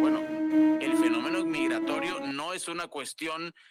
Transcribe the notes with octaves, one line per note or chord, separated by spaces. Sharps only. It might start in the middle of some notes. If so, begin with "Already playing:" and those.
Already playing: D#4
D#4
E4
E4
E4
C#4